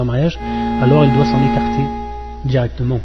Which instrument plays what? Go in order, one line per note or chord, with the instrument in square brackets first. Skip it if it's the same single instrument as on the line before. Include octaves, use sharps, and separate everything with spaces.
[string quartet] A#2 G#4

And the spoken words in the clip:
en mariage, alors il doit s'en écarter directement.